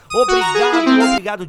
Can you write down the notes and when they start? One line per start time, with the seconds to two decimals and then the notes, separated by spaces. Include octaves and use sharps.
0.10 D#6
0.28 F#4
0.41 A#5
0.54 G#4
0.72 E4
0.86 C4
1.00 F5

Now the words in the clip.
Obrigado, obrigado,